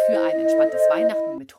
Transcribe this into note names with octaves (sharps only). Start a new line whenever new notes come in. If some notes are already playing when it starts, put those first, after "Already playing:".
Already playing: C5 D#5
E4
E4
A4
C5
E4
E4 D#5